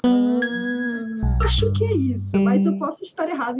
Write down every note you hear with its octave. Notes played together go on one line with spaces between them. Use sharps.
B3
G#6
B1
G2
G3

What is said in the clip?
Ah. Acho que é isso, mas eu posso estar errado.